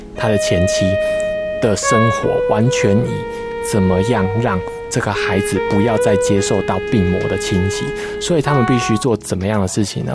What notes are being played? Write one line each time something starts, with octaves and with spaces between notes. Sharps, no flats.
D#5
C#5
B4
B4
A#4
G#4
A#4
B4
G#4
F#4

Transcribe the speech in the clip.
他的前妻。的生活完全以怎么样让这个孩子不要再接受到病魔的侵袭，所以他们必须做怎么样的事情呢？